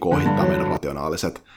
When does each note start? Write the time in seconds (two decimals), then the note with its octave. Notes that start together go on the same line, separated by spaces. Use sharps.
0.11 D3
0.26 G2
0.41 F#3